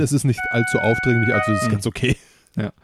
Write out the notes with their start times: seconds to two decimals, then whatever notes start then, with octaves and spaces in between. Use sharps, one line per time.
0.37 F#5
1.33 D#5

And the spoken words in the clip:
es ist nicht allzu aufdringlich, also es ist Mhm. ganz okay.